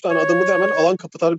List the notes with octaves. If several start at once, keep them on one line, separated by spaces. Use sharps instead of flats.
C#5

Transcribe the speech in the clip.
tane adamı da hemen alan kapatar